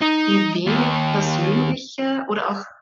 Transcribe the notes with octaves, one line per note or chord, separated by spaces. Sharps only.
D#4
D#2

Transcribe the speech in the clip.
die wenig persönliche oder auch